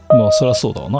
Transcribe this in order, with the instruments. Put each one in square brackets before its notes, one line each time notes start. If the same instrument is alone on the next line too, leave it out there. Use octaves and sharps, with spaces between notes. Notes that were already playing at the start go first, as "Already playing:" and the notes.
[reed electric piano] D#5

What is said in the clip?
まあそりゃそうだわな。